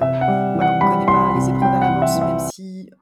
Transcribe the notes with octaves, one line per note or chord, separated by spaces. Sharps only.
C3 E5
F#5
G3
E3
F#5
G3 B5
C2 C6
C3
G3 G5
F#5
E3
E5
E3
E5